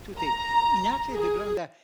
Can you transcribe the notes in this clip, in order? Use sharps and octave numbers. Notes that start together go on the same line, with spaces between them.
A#5
G#4